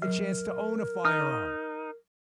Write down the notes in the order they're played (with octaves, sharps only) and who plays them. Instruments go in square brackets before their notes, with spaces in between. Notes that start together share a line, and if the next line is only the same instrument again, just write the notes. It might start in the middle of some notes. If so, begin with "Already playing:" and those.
[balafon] F#3 [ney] A#4
[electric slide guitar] D#4 [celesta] D#6 F6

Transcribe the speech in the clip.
the chance to own a firearm.